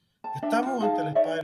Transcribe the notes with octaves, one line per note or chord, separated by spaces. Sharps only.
A5
D4 E5 A5
F4
D#4 G#4 F5 A5
D#4 C#5 D5 E5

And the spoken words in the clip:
Estamos entre la espada y